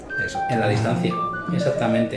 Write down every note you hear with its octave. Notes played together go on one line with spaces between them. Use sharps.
G6
G5
A2
F3
D6
F#6
F3
D5
D#5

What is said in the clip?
Eso. en la distancia. Exactamente.